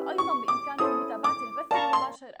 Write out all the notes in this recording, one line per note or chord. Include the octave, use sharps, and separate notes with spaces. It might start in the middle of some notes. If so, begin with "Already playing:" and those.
Already playing: C#4 E4 G4 B4 E5
C#6
D6
C#4 E4 A4 C5 D#6
D6
A#4 D5 F5 A5 A#5 C#6
C6